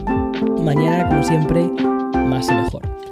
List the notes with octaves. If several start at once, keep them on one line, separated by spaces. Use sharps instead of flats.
A3 C4 G4 A5
A3 C4 G4
B3 E4 G4 B5
A5
F5
B3 E4 G4 G5
A5
C4 G4
C4 G4
C4 F4 G5
C4 F4 A5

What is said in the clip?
Mañana, como siempre, más y mejor.